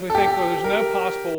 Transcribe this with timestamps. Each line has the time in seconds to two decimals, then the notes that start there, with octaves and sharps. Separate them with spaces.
0.10 A4
0.15 G4
0.64 A#4